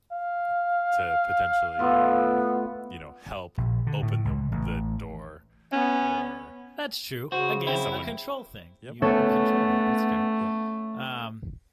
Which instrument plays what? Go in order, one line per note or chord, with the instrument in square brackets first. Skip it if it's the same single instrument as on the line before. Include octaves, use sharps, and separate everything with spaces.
[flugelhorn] F5
[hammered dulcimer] A2 F4 [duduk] B3
[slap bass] A#1
D3
A2
C#2
A1
[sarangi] B3 [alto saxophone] C#4
[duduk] C#3 [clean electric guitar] F#4 [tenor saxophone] C5
[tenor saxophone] C4 [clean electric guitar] E4
[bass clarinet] A3 [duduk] B3 [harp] C#4 A4 C#5